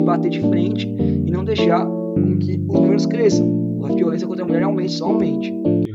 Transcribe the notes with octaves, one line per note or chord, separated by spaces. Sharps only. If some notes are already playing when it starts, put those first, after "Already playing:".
Already playing: E3 A#3 D4 G4
A2 G3 A#3 D4
F2 D3 G3 A#3
F3 A3 E4 A4 C#5
G2 D3 F3
E3 G3 A#3 C#4 E4
A#2 F3 A3 D4
G3 A#3 E4
E3 A#3 D4
G3 A#3 E4
A2 F3 A3 D4